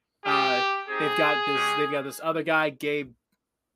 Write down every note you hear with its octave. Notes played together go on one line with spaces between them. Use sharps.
G#3 C#4 F4 G4
C4 D#4 G4 G#4
G#3 C#4 G4